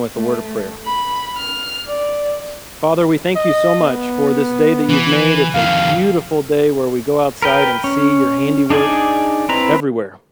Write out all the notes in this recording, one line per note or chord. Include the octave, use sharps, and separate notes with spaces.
A3
B5
F6
D5
D#5
B3
E3
F2 D#3 F5
A#4 B4 G5
C#4
D4 D#4 G#4 D5 G#5
C4 E4 B4 A#5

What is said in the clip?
with a word of prayer? Father, we thank you so much for this day that you've made. It's a beautiful day where we go outside and see your handiwork everywhere.